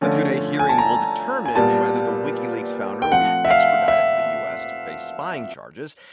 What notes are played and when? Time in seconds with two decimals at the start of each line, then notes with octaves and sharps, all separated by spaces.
0.01 D3 F3 A3 C#4 F4
0.59 G#5
0.69 A5
0.78 A#5
1.46 G#5
1.55 A#2 G3 B3 A5
3.02 G5
3.11 F3 A3 C4 F#5
3.45 E5
3.50 F5
3.88 E5